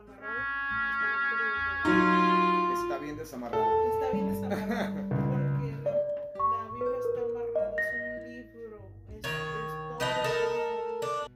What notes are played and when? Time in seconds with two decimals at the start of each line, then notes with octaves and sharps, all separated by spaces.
0.23 C#4
1.85 F#3 D#4 F4
3.53 A4
4.13 G3
5.11 C#2
5.86 D5
6.40 C#6
6.81 B4
7.05 A#4
7.56 D#5
7.78 A#6
9.24 D#3 C#5
10.00 F3 D#4 B4 D#5
10.24 A4 A#4
11.02 D4